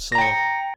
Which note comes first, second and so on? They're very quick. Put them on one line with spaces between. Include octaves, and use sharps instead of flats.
A#6 A#5 G5 C#7